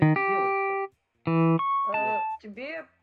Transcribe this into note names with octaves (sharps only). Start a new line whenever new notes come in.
D#3
G4
E3
C#6
A5